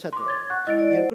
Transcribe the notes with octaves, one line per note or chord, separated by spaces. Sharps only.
C6 D6
C#5 G#6 A6
F#5 C#6 F#6
G#3 E4 D#5 A6 D7
D5
C5 F#5